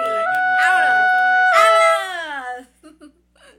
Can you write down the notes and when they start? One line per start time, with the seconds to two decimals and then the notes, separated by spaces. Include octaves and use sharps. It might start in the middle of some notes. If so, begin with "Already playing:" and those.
Already playing: E5
0.26 F#5
1.53 E5